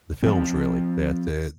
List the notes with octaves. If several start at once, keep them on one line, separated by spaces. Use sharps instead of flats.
F3 C4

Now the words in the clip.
the films really that uh,